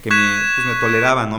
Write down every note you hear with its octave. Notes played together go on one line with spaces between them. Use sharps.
C#6 F#6 G#6 B6 E7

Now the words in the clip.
que me, pues me toleraban, ¿no?